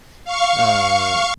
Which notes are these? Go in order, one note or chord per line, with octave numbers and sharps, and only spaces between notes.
F5 C#6